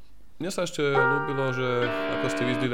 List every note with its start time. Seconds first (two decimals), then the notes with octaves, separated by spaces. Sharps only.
0.95 G4 A#4
1.82 D4 E5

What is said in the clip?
mne sa ešte ľúbilo, že ako ste vyzdili